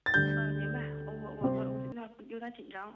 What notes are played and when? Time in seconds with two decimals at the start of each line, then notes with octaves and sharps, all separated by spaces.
0.06 A6
0.14 D2 D3 G3 G6
1.41 C3 G3 C4 G4 C5